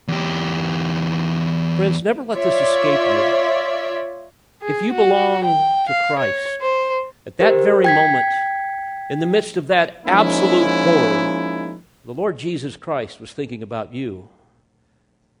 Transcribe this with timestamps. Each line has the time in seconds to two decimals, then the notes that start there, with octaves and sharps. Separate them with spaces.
0.08 E2 G4
2.34 F4 C#5 D5 E5
4.63 G#4
4.93 F#4
5.45 G5
5.89 F5
6.19 C#5
6.61 C5
7.40 G4 A#4 C5
7.84 G5 G#6 B6
10.06 F3 G#3 A#3 C#4 D#4 E4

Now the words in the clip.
Friends, never let this escape you. If you belong to Christ, at that very moment, in the midst of that absolute horror, the Lord Jesus Christ was thinking about you.